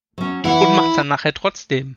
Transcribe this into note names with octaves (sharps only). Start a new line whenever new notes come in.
F#3 C#4
E3 E4 F#5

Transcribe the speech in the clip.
Und macht's dann nachher trotzdem.